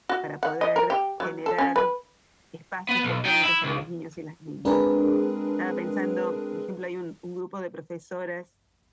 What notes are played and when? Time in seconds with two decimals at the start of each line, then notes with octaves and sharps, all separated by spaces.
0.09 F#4
0.43 F#5
0.61 D#5
0.76 A#4
0.90 G4
1.20 F#3
1.46 A4
1.58 C#4
1.76 B4
2.89 B3
3.03 B1
3.25 D#4 G5
3.43 E4
3.64 C#2
4.65 G#3 C4 D4 G#4 A#4 B4